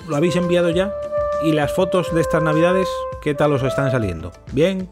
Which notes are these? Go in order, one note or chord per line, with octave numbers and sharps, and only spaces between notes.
C5
D5
D5
D5
C5
D5
E5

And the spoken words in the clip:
¿Lo habéis enviado ya? ¿Y las fotos de estas navidades qué tal os están saliendo? ¿Bien?